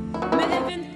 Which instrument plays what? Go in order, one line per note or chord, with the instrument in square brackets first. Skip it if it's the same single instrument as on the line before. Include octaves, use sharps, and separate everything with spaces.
[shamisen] E4
F#3 F#4
E3 E4
C#3 C#4
C4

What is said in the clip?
מאבן